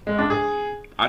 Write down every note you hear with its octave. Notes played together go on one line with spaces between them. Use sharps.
G#3
D4
G#4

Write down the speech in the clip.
Um, I